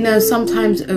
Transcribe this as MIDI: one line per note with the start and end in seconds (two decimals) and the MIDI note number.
0.02 0.32 69
0.42 0.75 65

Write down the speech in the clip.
know sometimes uh,